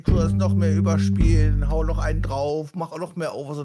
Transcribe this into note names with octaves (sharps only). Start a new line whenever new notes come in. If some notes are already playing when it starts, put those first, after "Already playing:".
G2 G3
G1